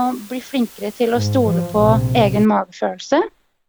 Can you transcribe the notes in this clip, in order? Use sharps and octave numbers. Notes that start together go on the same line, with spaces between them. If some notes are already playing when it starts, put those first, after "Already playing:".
G#2
F3
A#1 C3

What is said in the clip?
bli flinkere til å stole på egen magefølelse.